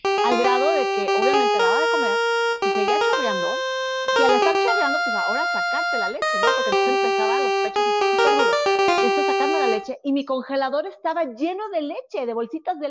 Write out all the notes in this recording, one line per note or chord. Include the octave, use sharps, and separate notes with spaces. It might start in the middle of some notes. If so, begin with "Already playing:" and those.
G4
G#4
F4
G4
G4
G4
G#4
A#4
G4
G4
G#4
A#4
C5
C5
A#4
G#4
G4
G4
F5
D#5
A#4
C5
G4
G#4
G4
A#4
G#4
A#4
D5
G4
G4
F4
G4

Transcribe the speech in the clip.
al grado de que obviamente daba de comer y seguía chorreando, y al estar chorreando, pues ahora sacarte la leche, ¿no? Porque entonces empezaban los pechos así súper duros. Y entonces sacarme la leche y mi congelador estaba lleno de leche, de bolsitas de